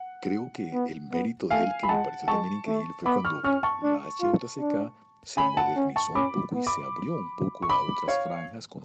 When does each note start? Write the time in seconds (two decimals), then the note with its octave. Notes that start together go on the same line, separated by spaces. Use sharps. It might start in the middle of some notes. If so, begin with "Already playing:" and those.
Already playing: F#5
0.73 B3
1.12 B3
1.50 A3 F5 G#5
1.83 B5
1.89 G#3 F#5 A5
2.28 G#3 A5 C#6
2.67 A3
3.05 B3 B5 D6
3.25 C#6 F6
3.44 C#4 C#6 F6
3.63 A5 C#6
3.83 D4
4.21 F4
4.60 D4
5.37 C#4 G#5 B5
5.57 F#5 A5
5.76 C#4
5.96 A5 C#6
6.15 C#4 B5 D6
6.54 B3
6.66 B5 D6
7.62 C#6
7.69 B5 D6
8.08 C#5 F5